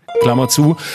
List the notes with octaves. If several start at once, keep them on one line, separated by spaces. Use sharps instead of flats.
F5
A#4
B5